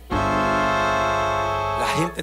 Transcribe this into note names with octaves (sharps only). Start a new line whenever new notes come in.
G1 D4 F4 G#4 A4 C5 C#5 E5